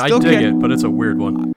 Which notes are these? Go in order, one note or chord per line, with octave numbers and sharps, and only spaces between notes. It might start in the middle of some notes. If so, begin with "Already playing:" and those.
F3 B3 D#4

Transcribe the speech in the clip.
I dig it, but it's a weird one.